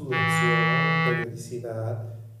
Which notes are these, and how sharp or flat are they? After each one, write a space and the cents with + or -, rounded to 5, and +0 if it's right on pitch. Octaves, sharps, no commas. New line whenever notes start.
E3 -20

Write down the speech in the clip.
duración, periodicidad.